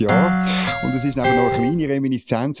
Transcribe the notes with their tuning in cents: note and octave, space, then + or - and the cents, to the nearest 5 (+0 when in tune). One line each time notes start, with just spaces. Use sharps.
F#3 +0 D5 -10 F5 -5
C#5 +0 F5 +0
G4 +0 C5 +0 C6 +35